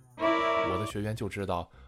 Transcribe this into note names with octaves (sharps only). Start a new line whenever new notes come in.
E4 A#4 C#5 D5